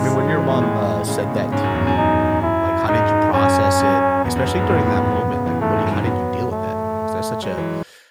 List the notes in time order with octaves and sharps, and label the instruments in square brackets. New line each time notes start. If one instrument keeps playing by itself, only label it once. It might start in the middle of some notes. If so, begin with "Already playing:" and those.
Already playing: [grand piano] G#2 E3 [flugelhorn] G#3
[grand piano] F#3
E3
E3
B2
A2
[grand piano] C#3 [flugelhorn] G#3
[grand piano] B2
[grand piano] G#2 [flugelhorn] C#4
[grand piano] F#2
E2
F#2
[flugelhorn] D#4
E4
[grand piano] G#2 [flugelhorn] D#4
[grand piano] F#2 [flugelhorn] C#4
[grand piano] F#2
[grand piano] E2 [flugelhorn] B3
[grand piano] F#2
F#2
G#2
A2
B2
C#3
E3
[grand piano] G#2 [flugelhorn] A3
[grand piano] F#2
G#2
[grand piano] F#3 [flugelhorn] B3
[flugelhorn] A3
[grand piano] F#3 [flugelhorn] G#3
[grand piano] E3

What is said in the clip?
I mean, when your mom uh, said that to you, like, how did you process it, especially during that moment? Like, what do you, how did you deal with that? 'Cause that's such a,